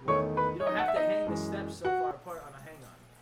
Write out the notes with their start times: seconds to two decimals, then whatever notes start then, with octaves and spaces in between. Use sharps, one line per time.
0.08 E2 D#3 A3 C#5 C#6
0.37 B4 B5
0.60 C#5
0.67 D#4 D#5
0.78 F#5
0.88 E5
0.96 D#4 D#5
1.26 F#2 E3 G#3
1.85 F#4 F#5